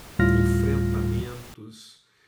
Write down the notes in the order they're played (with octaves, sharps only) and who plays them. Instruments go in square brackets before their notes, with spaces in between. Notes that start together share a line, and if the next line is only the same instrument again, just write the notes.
[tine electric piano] D2 A2 G3 F4 F6 A#6